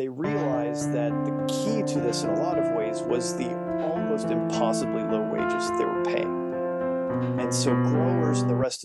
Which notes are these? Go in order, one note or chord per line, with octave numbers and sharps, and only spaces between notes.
D3
D3
D3
C4
C4
D3
F3
E4
E4
F3
F3
F3
E4
A3
E3
A3
E4
A3
F4
F4
F3
C4
F3
C4
B2
B2
B2
G3
B2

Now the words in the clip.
they realized that the key to this, in a lot of ways, was the almost impossibly low wages that they were paying. And so growers in the rest